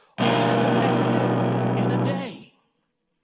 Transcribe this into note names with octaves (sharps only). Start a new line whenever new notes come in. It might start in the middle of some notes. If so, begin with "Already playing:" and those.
B1 A#3